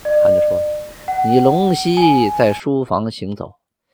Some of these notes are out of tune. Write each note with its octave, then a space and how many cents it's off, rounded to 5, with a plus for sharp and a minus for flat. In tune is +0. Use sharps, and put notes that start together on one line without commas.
D5 +40
F#5 +25
G#5 +10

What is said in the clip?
韩就说了：“你龙溪在书房行走，